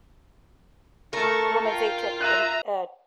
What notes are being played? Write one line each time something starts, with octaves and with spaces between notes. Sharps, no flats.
A3 A4 A#4 A5 C#6
F4 G5
E5 A#5 F#6 D#7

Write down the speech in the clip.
Romans 8, uh,